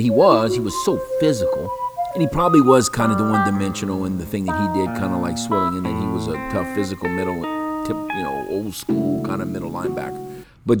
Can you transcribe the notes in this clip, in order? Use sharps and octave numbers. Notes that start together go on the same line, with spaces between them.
C#5
E4
F#4
C6
C5
C5
C5
B5
F5
C#5
D#6
G3
G4
G#2
D#4
A#2
E4
A2
C4
A4
D#4
G#5
C#3 G#3 A3 D4 E4 F#4
F#4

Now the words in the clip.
he was, he was so physical. And he probably was kind of the one dimensional in the thing that he did, kind of like Swilling, in that he was a tough physical middle, tip, you know, old school kind of middle linebacker. But